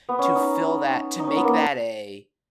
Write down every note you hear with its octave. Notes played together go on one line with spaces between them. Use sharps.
B3
C#4
D#4
D#4
C#4
B3
A#3